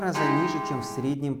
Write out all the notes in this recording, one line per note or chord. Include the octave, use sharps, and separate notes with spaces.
G3 G#3 D#4 E4 G4